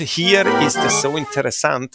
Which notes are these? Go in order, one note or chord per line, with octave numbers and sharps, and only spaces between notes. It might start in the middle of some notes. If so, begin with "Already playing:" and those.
A#3
A2 B3 G4 A#4 B5
D#3 F#3 A#3 G4 C6 G6
D3 G#3 C#6 D6
A4
G#4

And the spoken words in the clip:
hier ist es so interessant,